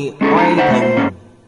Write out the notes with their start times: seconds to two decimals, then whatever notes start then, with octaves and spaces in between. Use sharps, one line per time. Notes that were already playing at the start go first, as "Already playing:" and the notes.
0.21 G#3 C#4 G#4 A4
0.35 D4 E4 A5 A#5
0.57 D2 C5 E5 F#5
0.70 A3 E4
0.82 C5
0.97 A#2 A#3 C#4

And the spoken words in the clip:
oai thần